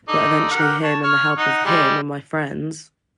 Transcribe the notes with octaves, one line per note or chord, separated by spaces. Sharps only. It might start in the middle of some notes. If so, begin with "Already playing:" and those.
D3 D#4 D5
G4 A#4 F#5
C#5 A5
C#5 F6
D#4 F#5
G3 G#3